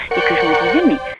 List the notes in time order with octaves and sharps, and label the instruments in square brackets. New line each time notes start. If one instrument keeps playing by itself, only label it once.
[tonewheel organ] A#4 F#5 C#6 [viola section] C5 D5 G5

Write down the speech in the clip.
et que je me disais mais